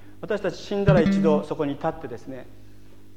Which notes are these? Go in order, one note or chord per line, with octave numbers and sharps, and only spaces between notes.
D#3
G#3
G3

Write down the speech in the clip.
私たち死んだら一度そこに立ってですね